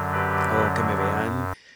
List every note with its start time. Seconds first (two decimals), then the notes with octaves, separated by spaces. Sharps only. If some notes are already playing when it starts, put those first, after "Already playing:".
Already playing: F#2 D3 F#3
0.12 G4 B4
1.22 F#2